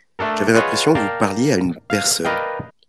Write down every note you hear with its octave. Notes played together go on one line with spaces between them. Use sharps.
A3 D4 A4 A#4
F4 G#4 B4 C#5 D#5 F#5
A#4 D5 F5 G5 A5
F5
A#4 B4 D5 D#5 F5 G5